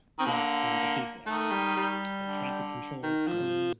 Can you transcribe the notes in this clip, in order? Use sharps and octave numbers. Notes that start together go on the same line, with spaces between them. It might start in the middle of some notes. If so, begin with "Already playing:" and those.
D#3 C4
D3 A#3
D#3 A3
G3
G3
D3
D#3
F3